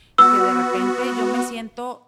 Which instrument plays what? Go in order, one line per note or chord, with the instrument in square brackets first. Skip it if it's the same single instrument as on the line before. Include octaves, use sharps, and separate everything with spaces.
[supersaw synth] B3 F#4 [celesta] E6